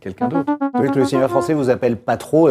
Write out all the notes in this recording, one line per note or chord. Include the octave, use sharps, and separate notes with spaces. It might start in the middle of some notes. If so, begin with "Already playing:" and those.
B3
C#4
D4
C#4
B3
C#4
C#4
F4
F4